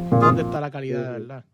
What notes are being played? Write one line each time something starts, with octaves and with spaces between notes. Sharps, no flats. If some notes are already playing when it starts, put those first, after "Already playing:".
Already playing: F3
A#2
F4 G#4
A#2